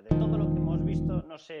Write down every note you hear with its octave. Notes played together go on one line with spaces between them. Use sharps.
E1 D#3 F3